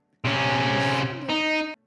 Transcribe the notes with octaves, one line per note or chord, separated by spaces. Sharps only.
C3 C#4
D#4